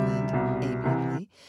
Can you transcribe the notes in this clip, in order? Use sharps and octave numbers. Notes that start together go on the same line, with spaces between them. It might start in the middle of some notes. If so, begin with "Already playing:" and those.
Already playing: D2 C3 G3 E5
C2 B2 G3
C2 C3 E3